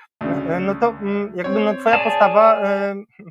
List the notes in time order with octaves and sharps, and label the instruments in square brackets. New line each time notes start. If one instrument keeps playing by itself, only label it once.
[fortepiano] D2 C#3
C4 C#5
[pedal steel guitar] G#4 D5 A5